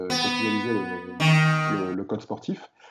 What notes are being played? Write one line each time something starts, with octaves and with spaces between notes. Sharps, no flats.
B3
D#3